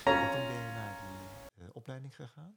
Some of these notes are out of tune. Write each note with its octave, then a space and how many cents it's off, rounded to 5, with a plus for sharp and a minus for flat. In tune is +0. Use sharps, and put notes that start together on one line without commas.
C#4 +0 F4 +0 A#5 +0